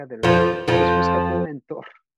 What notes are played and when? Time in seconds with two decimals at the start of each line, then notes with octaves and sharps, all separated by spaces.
0.23 F2 F3
0.68 F2 F3